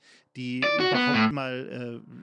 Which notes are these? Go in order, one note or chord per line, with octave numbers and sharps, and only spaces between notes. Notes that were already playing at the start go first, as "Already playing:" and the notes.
D5
F#4
B3
A2